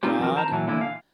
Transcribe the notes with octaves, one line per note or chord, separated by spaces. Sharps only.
C4 D#4 F4 G4 C5
E3 F3 C4 F#4 A#4
C5 A5 A#5
A#2 E3 F#3
D3 E3 A#3 D4 E4
F5